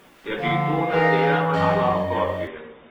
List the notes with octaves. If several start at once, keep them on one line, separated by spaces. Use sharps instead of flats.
D3 F3 F5
E3 D#4 G#4 A#4
F#2 D#5